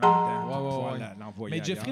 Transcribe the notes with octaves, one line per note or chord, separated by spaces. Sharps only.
F3 G#4 F#5 A5 A#5 C6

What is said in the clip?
en dedans pour Ouais, ouais, pouvoir ouais. l'envoyer. Mais Jeffrey.